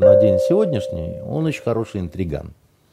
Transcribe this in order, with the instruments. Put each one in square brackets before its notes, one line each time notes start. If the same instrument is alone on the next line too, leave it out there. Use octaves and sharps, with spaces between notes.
[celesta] C5 D5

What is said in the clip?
на день сегодняшний, он очень хороший интриган.